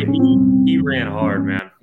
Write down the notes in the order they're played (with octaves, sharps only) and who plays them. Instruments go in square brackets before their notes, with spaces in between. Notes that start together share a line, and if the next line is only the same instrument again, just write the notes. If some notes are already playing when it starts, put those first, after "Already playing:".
Already playing: [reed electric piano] A2 F3 G#3 B3
C#4
C4
E2 B2 G3
F#2 D#3 F#3
G#2 F3 G#3 B3 C#4
C#4